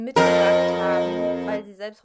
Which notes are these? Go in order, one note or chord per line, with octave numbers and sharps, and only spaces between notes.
F2 A#4